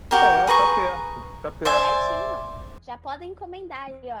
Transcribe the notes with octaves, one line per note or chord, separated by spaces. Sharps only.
F#4 G4 A#4
G#4 B4 A#5 C#6
C5 D5 E5 G#5